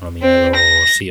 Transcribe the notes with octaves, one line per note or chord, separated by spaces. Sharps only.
C4
A#6